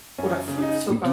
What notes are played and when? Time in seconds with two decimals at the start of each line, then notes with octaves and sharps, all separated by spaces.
0.18 F#2 C#4
0.48 C#3
0.62 D#4